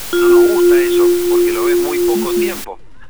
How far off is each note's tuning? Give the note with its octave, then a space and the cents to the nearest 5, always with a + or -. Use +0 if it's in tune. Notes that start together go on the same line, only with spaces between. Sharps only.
F4 +10